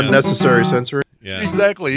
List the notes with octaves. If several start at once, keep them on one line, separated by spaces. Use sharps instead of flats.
G3 B3
E3 G3
D#3 F#3
E3
D#3 F#3